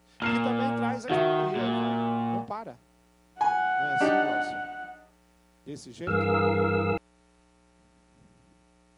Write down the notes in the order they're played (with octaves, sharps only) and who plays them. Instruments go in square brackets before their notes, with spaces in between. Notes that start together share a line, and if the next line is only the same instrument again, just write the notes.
[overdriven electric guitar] A#2 [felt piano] F6 C7 E7
[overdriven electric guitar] D#3 [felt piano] F#4 E5 F#5
[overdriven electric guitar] A#2
[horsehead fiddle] F#5 [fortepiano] G#5
[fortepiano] D4 D#4 G4
[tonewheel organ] G2 E3 G#4 A#4 F5 E6